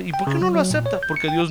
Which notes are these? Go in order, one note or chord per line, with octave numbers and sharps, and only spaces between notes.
G5
C#3
F#3
F#3
A#2
C#5
G6
C#7
G5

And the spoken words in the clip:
¿Y por qué no lo acepta? Porque Dios